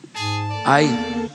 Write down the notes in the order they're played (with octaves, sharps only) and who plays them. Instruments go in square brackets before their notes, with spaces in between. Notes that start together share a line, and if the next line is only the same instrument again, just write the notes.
[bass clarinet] G#2 [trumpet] G#4 [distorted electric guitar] A5
[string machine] A#3 A4 [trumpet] D5
[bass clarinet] E2 [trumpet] D5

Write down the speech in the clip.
hay